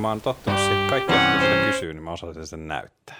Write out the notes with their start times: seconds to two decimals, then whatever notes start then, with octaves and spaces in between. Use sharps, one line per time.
0.47 G2 G4
1.09 G2 C3 E3 C#4 F#5
1.41 C5